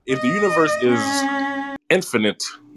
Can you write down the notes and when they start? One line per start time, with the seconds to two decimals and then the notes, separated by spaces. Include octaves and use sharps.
0.13 D#5
0.89 C#4